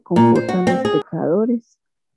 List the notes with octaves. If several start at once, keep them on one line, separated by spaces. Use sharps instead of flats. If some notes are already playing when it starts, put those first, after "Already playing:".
A#2
C5
F#4
C4
G#4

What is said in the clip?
comportan los pecadores.